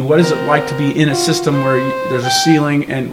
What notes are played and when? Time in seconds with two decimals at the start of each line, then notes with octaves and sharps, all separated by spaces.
0.17 C4 A#4
1.08 F4 F#4
1.53 C5
2.24 G5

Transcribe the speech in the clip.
What is it like to be in a system where you, there's a ceiling and